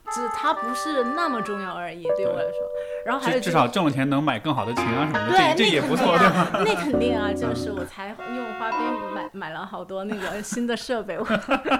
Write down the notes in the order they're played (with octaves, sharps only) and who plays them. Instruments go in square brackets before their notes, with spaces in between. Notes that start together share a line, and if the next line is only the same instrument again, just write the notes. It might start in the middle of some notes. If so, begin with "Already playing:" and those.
[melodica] G#4 A4
G4 D5
C#5 E6
[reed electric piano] B4 D5
[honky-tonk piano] A#5
C2 F#2 F4 G#5 D#6 D7
D#5 A#5 D#6 F#6 G#6
[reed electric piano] F2 C4 D4 F#4 D5
[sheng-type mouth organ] F#4 F5
[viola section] D#4 C5 [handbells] B5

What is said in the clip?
只它不是那么重要而已，对我来说。然后还有至少挣了钱能买更好的琴啊什么的，这这也不错，对吧？那肯定啊， 就是我才用花呗买买了好多那个新的设备，我